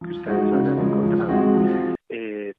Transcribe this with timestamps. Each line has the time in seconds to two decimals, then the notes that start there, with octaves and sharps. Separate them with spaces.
0.01 F3
0.26 G#3 D#4 F#4
0.52 C#3
0.77 F3 G#3
1.03 F3
1.29 G#3 C4 F#4
1.54 F3